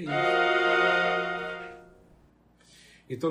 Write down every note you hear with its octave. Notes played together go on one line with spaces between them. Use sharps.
F3 F#4 A#4 D#5 F5 F#5